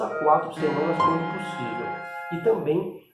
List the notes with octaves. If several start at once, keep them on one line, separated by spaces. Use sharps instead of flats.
A#4 D#5
D#3 F#3 C5 F5 G#5
C6